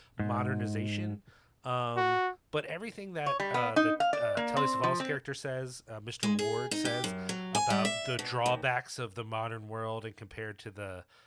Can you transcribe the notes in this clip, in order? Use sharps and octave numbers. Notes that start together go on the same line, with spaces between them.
G#2
F#4
C#5
G3
B3
D#4
F5
D5
A#3
C4
F3
C4
G#3
G#4
D#4
G4
F#2
F#3
G#5
G3
E5
B2
D#2